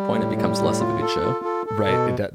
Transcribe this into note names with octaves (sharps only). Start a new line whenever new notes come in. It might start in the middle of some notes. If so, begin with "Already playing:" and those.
Already playing: G3
A2
G3
A2
F4
A4
F4
A4
A4
B2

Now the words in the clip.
point. It becomes less of a good show. Right. It, that